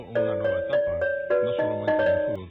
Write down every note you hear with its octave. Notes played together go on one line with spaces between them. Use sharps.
E4 A4 C5 D5
C#5
D5
C#5
F#4 B4 D5
D#4 D#5
D#4 D#5
C#5
D5